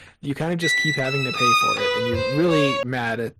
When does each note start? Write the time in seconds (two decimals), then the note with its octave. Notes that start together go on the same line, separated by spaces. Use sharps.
0.63 B6
1.06 E6
1.37 D#6
1.80 B4
2.15 C5
2.49 C#5